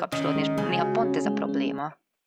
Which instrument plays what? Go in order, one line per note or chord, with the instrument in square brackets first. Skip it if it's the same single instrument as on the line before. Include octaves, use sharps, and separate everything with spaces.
[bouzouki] D#3 [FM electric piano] C#4
[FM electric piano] G#3
[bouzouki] C#3 [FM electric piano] G#3
[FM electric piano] F#4
C#4
G#3
C#4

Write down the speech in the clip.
kapcsolódni, és néha pont ez a probléma.